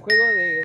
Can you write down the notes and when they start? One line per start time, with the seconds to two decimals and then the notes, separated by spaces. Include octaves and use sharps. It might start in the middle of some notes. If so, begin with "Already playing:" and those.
0.10 A#6